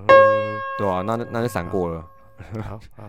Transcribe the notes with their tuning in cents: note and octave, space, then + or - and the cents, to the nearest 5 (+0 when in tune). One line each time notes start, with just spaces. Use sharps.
C#5 -40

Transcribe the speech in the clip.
嗯，对啊，那那那就闪过了。好，